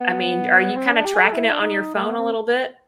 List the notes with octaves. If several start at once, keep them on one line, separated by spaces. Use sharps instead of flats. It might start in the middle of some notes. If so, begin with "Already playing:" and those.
Already playing: B3
C4
C#4
D4
G4
G#4
A4
E4
D4
D#4
A3
A#3
B3
C4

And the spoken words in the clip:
I mean, are you kind of tracking it on your phone a little bit?